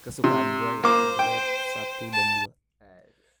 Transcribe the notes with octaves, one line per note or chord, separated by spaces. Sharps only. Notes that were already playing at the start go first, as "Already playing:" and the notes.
C3
A#3 C5 D6
G5
A5